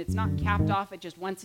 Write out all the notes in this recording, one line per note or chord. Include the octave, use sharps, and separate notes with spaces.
F#2
D3
F2
G#2 D#3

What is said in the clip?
It's not capped off at just once